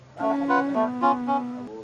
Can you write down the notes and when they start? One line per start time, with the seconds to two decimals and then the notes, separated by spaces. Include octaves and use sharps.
0.21 A3 C#4
0.48 F4 B4 F#5
0.74 A3 B3
1.02 C#4 F4
1.27 C#4